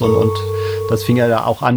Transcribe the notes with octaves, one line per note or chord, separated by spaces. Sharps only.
G2 A4 A#4 C#6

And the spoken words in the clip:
und, und das fing ja da auch an